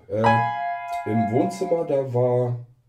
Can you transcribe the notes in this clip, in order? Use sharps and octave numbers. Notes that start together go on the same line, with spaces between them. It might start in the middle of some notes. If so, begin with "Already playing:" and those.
F5 G#5 B5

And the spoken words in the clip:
Äh, Im Wohnzimmer, da war,